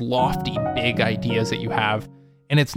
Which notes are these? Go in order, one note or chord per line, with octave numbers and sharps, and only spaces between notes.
D#2 C#3 F#3 F#5
F#1 F#2 D#3 D#5
F#5
D#5
F#1 F#2 C#3 F#3
C#2 C#3 F#3 A#4
C#3 F#3 A#4